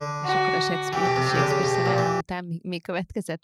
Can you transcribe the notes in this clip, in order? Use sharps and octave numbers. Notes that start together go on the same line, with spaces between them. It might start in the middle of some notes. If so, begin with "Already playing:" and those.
Already playing: D3
F#4
E3 G4
B2
C3
C3 G4
C#3
D3
C#3
B2
B2
A#2
E3